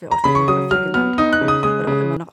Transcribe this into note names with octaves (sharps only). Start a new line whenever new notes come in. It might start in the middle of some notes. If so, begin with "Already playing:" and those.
A#5
C#3 B5
C#6
F#3 D#6
F#3 F6
B3 F6
D#4 D#6
F#6
C#3
D#6
G#3 D#6
C#3